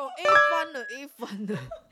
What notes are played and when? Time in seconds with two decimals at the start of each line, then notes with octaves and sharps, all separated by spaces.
0.25 D5
0.28 E6
0.32 D6
0.35 G#6